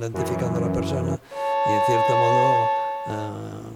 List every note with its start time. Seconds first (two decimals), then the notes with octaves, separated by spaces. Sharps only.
0.14 F#2 E3
1.35 C#5 A5